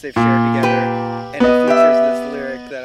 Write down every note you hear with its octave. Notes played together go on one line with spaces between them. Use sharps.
A#2
G4 B4
B3 D#5
G4 E5